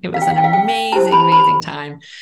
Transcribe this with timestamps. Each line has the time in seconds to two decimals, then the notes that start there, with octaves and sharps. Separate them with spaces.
0.14 F5
0.22 G5
0.30 F5
0.38 G5
0.44 F5
0.53 G5
0.92 E4 G4 C5 A5
1.12 B5
1.32 B5